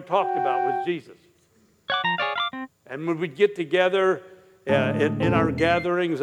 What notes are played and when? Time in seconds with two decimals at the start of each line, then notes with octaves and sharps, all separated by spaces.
0.21 F#4 G5
1.90 C#5 F#5 D6
2.04 F3 A#5
2.18 G#4 C#5 D5 F5
2.36 F5 B5 D6
2.53 C4
4.69 A2 D3 G#3 D#5 A5
5.20 E1 A1 C4 A4
5.58 C7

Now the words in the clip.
talked about was Jesus. And when we'd get together uh, in, in, our gatherings,